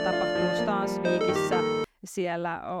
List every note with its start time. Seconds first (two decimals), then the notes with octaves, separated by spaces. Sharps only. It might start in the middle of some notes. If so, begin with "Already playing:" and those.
Already playing: F3 A3 D4 F4 D5
0.12 F4
0.35 F3
0.58 A#3
0.82 G3
1.05 D#4 C5
1.21 A4
1.29 D#3
1.36 G4
1.51 A#3 A4